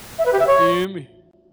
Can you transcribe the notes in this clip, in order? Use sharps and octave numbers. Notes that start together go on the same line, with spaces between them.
E5
B4
G4
E5
C#5